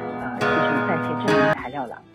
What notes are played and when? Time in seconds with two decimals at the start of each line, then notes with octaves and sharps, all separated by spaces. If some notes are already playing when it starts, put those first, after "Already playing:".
Already playing: A#2 G#3 B3
0.41 A#2 G#3 B3
1.28 D#3 G#3 D#4 G#4